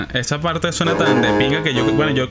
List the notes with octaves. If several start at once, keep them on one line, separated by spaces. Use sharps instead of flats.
G2
G#2
G#2
A#2
G#2
A2